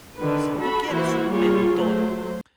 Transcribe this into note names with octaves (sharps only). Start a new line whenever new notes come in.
D3 D#3 B4
F#4 A4 B5
E3 A#3 E4 F#4 C5
G3 A#3 F4 G#4 C#5
F#3 A3 C5